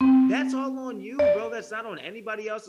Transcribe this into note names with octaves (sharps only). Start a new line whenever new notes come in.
C4
D5